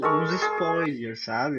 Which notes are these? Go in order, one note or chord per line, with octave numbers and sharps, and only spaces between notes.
G#3 A4 A#4 C#6
G#4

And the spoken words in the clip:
uns spoilers, sabe?